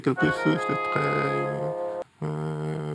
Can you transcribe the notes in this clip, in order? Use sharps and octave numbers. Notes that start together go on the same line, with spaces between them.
G#2 F3 F#4
A#4
G#4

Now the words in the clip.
quelque chose de très euh,